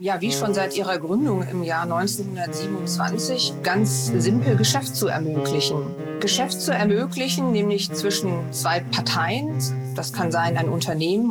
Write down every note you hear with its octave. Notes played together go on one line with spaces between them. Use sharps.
C#3
C3
A#2
C3
D#3
F3
D#3
C#3
C3
A#2
C3
C#3
D#3
F#3
F3
F3
D#3
C3
C3
A#2
C3
A#2
C3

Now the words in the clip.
ja wie schon seit ihrer Gründung im Jahr 1927 ganz simpel Geschäft zu ermöglichen. Geschäft zu ermöglichen, nämlich zwischen zwei Parteien. Das kann sein ein Unternehmen